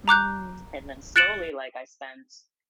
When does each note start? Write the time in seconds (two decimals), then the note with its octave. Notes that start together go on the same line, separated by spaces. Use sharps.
0.08 A#5 D6 F#6 G6
1.16 F#6 A6 C#7 D7 E7 F#7